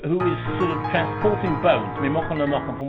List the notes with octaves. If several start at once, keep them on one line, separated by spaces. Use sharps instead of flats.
A#1 D#6
G#2 D#3
C#6
A#1 B5
G#5
G#2 D#3 A#5
A#1 A#5
G#2 D#3 B5
A#1 B5
G#2 D#3 C#6
D#2 G#6
B6
C#3 E3 A#6